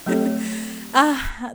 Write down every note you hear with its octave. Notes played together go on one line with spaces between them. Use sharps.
F#3 A3 C4 G4 A4 C#5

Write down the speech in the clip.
Uh,